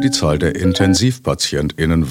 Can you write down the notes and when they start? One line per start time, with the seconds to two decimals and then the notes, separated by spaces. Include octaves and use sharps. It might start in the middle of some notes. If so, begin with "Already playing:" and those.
Already playing: C#4 C#5
0.64 B4
0.75 D#5
0.80 C#4 C#5